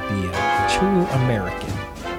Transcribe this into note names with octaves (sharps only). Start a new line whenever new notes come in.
F4 G#4 B4 C#5 G5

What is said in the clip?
be a true American.